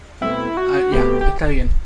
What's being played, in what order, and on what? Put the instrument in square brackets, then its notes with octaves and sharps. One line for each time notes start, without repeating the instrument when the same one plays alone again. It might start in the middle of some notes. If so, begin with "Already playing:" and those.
[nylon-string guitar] B2 A3 C4 [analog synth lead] E4
[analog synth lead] F#4
[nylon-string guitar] B2 A3 C4 [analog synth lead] G4
[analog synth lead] G4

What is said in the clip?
Ah, ya, está bien.